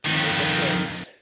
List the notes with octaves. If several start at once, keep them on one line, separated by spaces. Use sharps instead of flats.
F2 D#3